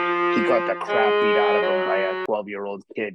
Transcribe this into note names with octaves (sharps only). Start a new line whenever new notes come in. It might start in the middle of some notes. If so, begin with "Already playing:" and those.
Already playing: F3
G#3
F#3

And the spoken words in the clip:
he got the crap beat out of him by a 12 year old kid.